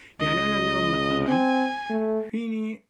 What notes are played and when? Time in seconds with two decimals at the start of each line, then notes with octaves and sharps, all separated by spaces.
0.20 C#2 D#5
1.28 C4 G#5
1.90 A3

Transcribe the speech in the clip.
يعني أنا اليوم مثلا فيني